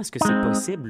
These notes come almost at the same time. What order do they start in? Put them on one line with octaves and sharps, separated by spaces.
D#4 G#3 C4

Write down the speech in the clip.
est-ce que c'est possible,